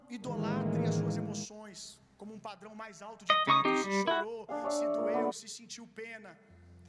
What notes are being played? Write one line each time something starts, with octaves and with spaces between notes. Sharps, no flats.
A1 D#3 E3 G#3 A#3
D#5
C#3 D#4 C#6 D#6
C4 D#4 G4
G3
E4 F#4
D4 G#4 F5
G#4 C#5 D5 E5
A#2
D3 B3 D5